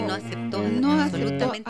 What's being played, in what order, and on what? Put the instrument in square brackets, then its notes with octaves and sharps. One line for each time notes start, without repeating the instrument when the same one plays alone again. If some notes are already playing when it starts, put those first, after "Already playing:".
Already playing: [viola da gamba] G#2 G#3
A#2 A#3
G#2 G#3
F#2 F#3
C#3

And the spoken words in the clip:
no aceptó no absolutamente